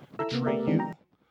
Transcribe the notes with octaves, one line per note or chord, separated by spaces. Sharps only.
E4 A4 E5 A#5 E6
C3 A#3 B3
A3 B3 G4 A#4 D5 E5
D#3 E3 G#3 B3 C4 D4
G5 A#5